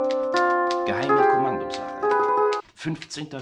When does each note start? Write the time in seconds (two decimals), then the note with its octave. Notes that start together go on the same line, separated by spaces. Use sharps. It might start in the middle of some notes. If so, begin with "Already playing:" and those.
Already playing: C4 D4
0.34 F4
1.09 G#4
1.18 G4
2.03 G#4
2.11 B4
2.19 G#4
2.28 B4
2.37 G#4